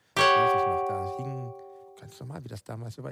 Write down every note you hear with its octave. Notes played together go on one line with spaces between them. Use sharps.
G4 C#5 F#5